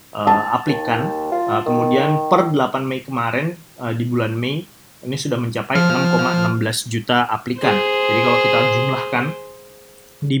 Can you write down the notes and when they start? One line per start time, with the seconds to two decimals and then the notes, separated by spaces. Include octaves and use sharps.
0.27 A5
0.68 D#2
1.32 F4
1.66 D#3
5.75 F3 F6
7.58 G#4 C5